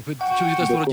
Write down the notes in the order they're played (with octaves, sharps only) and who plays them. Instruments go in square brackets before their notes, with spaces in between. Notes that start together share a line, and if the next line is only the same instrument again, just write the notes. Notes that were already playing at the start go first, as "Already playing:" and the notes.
[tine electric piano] F#5 [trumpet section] G5 C#6